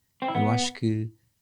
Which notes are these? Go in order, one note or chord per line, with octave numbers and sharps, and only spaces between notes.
C4
E4
B3